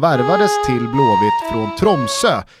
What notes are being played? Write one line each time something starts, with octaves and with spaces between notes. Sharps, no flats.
G#4
A#5
E4
C#5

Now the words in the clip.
värvades till Blåvitt från Tromsö